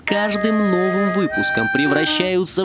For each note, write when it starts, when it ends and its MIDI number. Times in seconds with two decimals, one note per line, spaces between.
0.08 1.58 75
0.08 0.25 82
0.34 1.26 68
1.32 2.21 79
1.85 2.03 66
2.06 2.22 63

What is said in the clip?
каждым новым выпуском превращаются